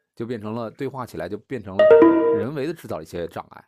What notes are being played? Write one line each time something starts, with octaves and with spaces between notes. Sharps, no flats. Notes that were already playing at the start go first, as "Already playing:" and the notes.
D#5
A#4
E4